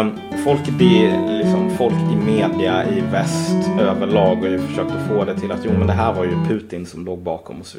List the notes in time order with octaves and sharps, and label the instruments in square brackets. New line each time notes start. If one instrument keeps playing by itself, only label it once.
[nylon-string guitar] G4
D4
D3
D3
F#3
E4
E4
A3
F#3
A3
G3
E3
G3
D3
E4
E4
B2
A3
C#3
E3
E4
F#3
G3
B3
A3
E2
A3
C#4
D3
E4
C#3
G3
G3
G3
B3
F#2
G3
C#3
G3
E3